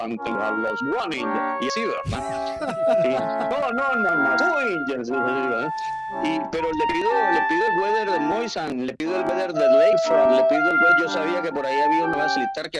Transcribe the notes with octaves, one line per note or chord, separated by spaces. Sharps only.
C#4 F4 A#4
A#3 D4 G4 C#5
C#4 G4 E5
E5
A3 C#4 F4 E5
F5
A#3 E4 G4
C#4 F4 F5
A5
G3 C#4 E4
A#5
C#4 G4 A5
A#3 E4 G4
A#3 C#4 E4 G4
E5
A#3 D4 G4 E5
F5
G3 D4 G4 F5
A5
C#4 G4 G5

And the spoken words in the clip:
los one y así, ¿verdad? no, no, no, no, two engines, Y, pero le pido, le pido el weather de Moisan, le pido el weather de Lakefront, le pido el weather, yo sabía que por ahí había una base militar, que